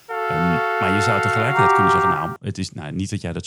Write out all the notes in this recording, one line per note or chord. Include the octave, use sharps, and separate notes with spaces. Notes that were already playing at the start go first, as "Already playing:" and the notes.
F#4 A4 F5
G4 A#5